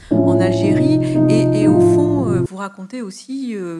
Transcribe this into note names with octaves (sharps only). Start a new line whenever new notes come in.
A2 F3 C#4
C3 F3 D#4
C3 F3 D#4
D#4
A2 F3 F4
C3 F3